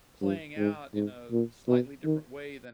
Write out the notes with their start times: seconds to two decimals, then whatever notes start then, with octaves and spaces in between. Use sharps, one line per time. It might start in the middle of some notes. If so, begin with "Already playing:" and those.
0.21 G2
0.57 G#2
0.94 G#2
1.31 A#2
1.68 B2
2.04 D#3